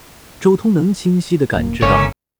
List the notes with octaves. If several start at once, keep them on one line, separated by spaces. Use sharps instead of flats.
D#1 A3 A#3
G1 C#2 A3 A#3 C#4 C#5